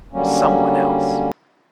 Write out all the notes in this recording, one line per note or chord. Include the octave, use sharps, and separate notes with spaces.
D3 F#3 G3 A#3 C#4